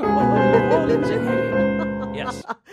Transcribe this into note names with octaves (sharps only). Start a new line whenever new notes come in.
C#2 G#4
B2 B4
G3 C5
D#2 B4
C#3
D#2
A#2 B4
A#3
C5
A#3
C#2 C5